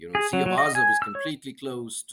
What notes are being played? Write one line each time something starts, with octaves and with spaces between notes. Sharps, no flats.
G#4
F#3
F#3
D#5
G#5
E6
C#5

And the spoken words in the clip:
You know, Sea of Azov is completely closed.